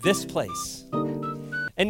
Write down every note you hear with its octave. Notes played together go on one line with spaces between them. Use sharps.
C3 E3 G3 D6
D6
D3 G3 A#3 D#4 D#6
E6
F#6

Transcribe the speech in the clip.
this place. And